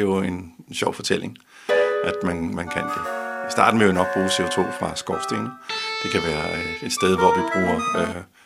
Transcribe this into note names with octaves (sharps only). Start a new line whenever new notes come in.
G#4 B4 D5
D4 F#5
D#6
A#3 F#4 C#5
F#4 C5 C#5 A5
G4 E5 D#6
A4
D6
A#4
E4
E5
A#3
D#6
A3